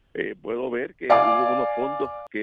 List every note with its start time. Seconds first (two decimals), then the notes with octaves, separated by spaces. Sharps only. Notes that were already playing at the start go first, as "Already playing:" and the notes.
1.10 D5 F5 G#5 D6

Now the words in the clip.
puedo ver que hubo unos fondos que